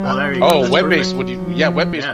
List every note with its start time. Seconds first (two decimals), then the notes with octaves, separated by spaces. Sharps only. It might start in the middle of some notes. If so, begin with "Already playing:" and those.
Already playing: G3
0.33 F#3
1.40 F3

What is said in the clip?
Well, there you go. oh, web based perfect. would you, yeah, web based Yeah.